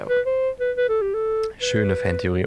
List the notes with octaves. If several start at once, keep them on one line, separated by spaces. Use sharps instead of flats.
B4
C5
B4
B4
A4
G4
A4
B4